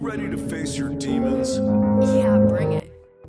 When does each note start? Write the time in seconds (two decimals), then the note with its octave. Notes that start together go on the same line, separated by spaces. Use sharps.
0.01 C#3
0.16 F1
0.31 F1
0.46 F1
0.61 C#3
0.77 C#3
0.92 C#3
1.07 D#2
1.22 C4
1.37 C4
1.52 G#2
1.67 G#2
1.82 G#2
1.97 C4
2.13 C4
2.27 G#2
2.43 F1
2.58 D#3